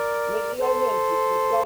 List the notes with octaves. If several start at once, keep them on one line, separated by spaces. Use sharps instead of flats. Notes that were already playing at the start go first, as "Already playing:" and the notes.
Already playing: A#4 D5
A4 C5